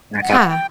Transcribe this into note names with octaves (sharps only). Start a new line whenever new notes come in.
F#5
G5